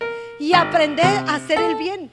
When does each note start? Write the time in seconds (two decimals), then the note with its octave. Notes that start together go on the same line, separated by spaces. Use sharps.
0.01 A#4
0.53 G#1
1.03 C3
1.56 A4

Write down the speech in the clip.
y aprended a hacer el bien.